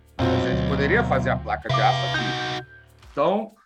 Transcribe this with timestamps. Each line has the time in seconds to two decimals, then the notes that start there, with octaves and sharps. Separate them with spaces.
0.19 B1 F2 A#2 C4 F4 F#4
0.52 D2 F#3
1.69 C3 B4 E5 F5 D6
2.14 D#4 F#4 G6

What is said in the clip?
Quer dizer, a gente poderia fazer a placa de aço aqui. Então,